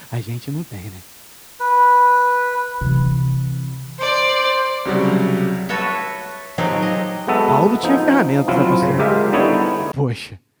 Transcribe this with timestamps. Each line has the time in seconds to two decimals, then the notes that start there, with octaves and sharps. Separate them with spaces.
1.60 B4
2.81 C3 E3
3.98 C5 D5
4.85 C2 C#3 F#3 G3 F#4 F#5
5.69 F#4 A4 B4 C#5 E5
6.58 F3 F#3 C4 D#4 G4 G#4
6.82 D#5
7.28 G#3 B3 F#4 A4 E5
7.83 F3 D#4
8.48 F3 F#3 C4 E4 F4
8.82 C#3
8.98 G#3 F4 G4 A#4 E5
9.32 D3 G3 B3 D#4 E4 C#5